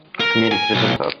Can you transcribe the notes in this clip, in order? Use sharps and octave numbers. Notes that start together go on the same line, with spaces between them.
A#4
G#5
B1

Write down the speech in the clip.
Как мерить результат?